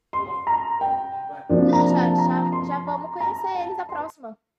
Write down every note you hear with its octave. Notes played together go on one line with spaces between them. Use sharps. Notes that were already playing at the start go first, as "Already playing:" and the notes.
C6
A#5
G5
C3 F3 A#3 D4
A#5
A5
A#5
C6
A#5
A#5
A5
C6